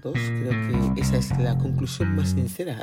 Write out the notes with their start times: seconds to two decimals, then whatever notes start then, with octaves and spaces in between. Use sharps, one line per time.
0.15 A#2
0.50 A2
0.73 C2
1.01 C2
1.30 F1
2.00 F#2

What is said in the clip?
dos, creo que esa es la conclusión más sincera